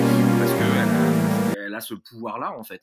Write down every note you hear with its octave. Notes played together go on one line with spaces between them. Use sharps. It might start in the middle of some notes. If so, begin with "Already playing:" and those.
Already playing: B2 G3 A#3 C#4 F4
A2 E3 G3 A#3